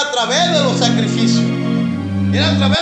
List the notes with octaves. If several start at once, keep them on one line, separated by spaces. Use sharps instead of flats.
C3 F3 A#3 C#4 F5
D#5
C#6
C6
G2 G3 C#4 G5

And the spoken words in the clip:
a través de los sacrificios. Era a través